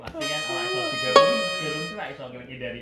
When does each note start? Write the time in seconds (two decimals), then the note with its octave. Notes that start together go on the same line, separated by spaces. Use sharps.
0.21 D#5
1.16 C#5